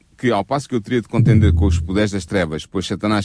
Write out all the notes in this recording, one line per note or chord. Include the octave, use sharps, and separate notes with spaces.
A2
B2
F#2
E2